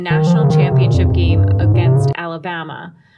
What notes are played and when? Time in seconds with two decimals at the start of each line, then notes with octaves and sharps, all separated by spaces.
0.10 D#3
0.27 F3
0.35 D#3
0.43 C#3
0.50 D#3
0.61 C#3
0.72 C3
0.83 A#2
0.95 F2
1.11 F2
1.28 G2
1.62 G#2
1.74 A#2
1.85 C3
1.95 C#3